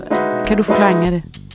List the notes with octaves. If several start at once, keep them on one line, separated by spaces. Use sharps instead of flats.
G#3 D#4 F#4 B4 E5
G#3 D#4 F#4 B4 E5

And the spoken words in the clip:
kan du forklaringen af det?